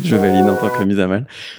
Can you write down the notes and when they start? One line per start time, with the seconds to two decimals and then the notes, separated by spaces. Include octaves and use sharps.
0.12 D#3 F#5
0.28 G#2
0.33 F#4
0.44 G#2
0.55 B4
0.60 B2